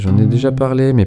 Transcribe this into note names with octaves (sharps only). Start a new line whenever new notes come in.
E2 C3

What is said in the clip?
j'en ai déjà parlé, mais